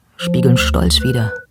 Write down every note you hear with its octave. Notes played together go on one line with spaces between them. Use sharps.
F3
D2
B4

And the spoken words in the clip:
spiegeln Stolz wider,